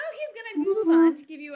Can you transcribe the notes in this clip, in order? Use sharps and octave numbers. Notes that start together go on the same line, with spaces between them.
D4
G4
A4
E4